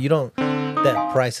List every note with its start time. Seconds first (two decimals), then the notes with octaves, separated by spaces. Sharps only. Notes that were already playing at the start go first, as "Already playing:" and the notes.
0.38 D3 C4
0.77 D#4 D#6
0.95 F5 G#5 C6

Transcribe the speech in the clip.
you don't that price